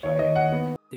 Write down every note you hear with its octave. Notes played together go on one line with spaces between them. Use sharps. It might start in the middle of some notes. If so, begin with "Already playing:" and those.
D#2 C#5
D#2 D#5
D#2 F#5
B3